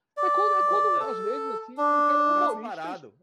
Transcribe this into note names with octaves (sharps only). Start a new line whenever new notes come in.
D5
A4
D4